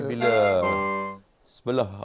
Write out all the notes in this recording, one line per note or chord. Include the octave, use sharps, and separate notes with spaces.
A3 F5
G2 G3 C6